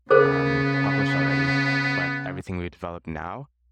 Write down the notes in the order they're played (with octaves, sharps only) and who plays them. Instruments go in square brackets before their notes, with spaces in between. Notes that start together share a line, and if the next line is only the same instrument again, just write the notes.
[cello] C#3 [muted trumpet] B3 [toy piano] G#4 A#4 C5